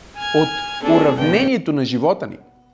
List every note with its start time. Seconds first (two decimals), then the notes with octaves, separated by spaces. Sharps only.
0.15 G#5 F6 G#6
0.80 A#3 C4 D4 G#4 A4
1.16 G2 B2 D3 G5